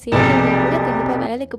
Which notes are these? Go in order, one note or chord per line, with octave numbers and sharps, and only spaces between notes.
B1 F2 C3 G3 A#3 G#4 A4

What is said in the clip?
சேர்ந்தவங்க கூட கண்டிப்பாக வேலைக்கு